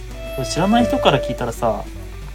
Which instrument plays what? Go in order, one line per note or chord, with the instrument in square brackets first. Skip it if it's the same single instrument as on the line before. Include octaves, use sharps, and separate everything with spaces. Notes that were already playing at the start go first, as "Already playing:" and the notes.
[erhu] E5
[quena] D5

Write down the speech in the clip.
知らない人から聞いたらさ